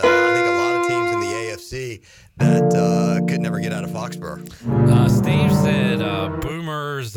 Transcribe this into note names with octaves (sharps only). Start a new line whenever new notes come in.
F4 A#4 B4
D3 F3 A#3
C#2 A#2 C#3 E3 G3
C2 F#2 A2 D3 F#3 G3
D#3 E3